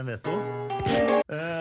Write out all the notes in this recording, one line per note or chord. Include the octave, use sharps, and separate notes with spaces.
B2 G#4
G4
A#3 B3 C#4 D4
D4 G#4 C5 C#5 G5 G#5